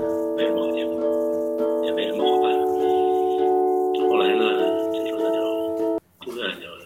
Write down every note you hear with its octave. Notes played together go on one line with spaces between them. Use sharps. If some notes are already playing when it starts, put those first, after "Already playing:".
Already playing: B3 E4 A4 D5
B3 E4 A4 D5
B3 E4 A4 D5
B3 E4 A4 D5
D4 F#4 A4 F#5
D4 F#4 A4 F#5
D4 F#4 A4 F#5
D4 F#4 A4 F#5
E4 A4 E5
E4 A4 E5
E4 A4 E5